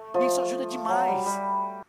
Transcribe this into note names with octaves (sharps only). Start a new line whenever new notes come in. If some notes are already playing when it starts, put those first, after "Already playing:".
Already playing: A3
F3
F#3
G3
G3